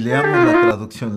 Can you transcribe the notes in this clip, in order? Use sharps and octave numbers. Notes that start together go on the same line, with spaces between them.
A4
G4
F4
D#4
F4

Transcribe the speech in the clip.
leamos la traducción